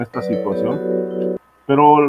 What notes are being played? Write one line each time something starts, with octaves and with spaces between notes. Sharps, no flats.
F#3 B4 D5
E4 A4 C#5
B3 G4 B4
F#3 F#4 A4
F#3
E4